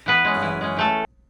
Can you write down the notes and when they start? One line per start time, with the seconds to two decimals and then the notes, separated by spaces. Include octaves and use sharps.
0.06 E3 B3 B4
0.25 G#3 C#4
0.42 E3
0.61 G#3 C#4
0.77 E3 A3 A4